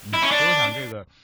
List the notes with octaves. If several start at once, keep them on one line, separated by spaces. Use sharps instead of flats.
E4
C#4
D4